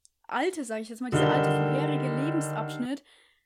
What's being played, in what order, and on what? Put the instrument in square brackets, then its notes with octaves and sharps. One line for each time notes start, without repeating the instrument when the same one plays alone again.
[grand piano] D3 D#3 G3 G7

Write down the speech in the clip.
alte, sage ich jetzt mal, dieser alte vorherige Lebensabschnitt,